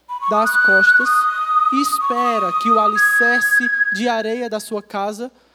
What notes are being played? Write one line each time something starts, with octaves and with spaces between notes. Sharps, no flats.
B5
C#6
D#6
F#6
C#6
D#6
C#6
C#6
D#6
G#6